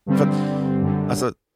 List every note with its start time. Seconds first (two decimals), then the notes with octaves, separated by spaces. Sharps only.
0.06 G2 D3 G3 C4
0.82 F#2 D3 G3